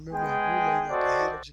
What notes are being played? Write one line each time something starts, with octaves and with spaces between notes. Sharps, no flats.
G#3 B3 G#4 G5
F#4 A4 C5 D5 D#5